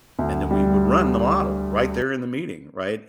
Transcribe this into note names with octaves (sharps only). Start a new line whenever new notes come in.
D2
G3